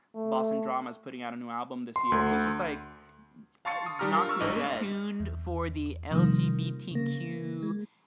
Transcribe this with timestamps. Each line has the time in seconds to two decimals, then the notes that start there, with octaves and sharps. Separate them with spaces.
0.15 A3
1.96 C6
2.12 D2
3.65 F5 A5 C6 C#6 A6 C#7
3.86 D#6
3.99 G3 D4 G4 A#5 F6
4.14 F4 A#4
4.29 C#6 E6 F6
4.41 G1 G#2 D4 D#5
5.20 E2
6.11 C3 D#3 F3 G3 A#3
6.91 C#3 A#3
7.63 G#3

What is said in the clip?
Boss in Drama is putting out a new album this year. So it's just like uh, knock Stay me dead. Stay tuned for the LGBTQ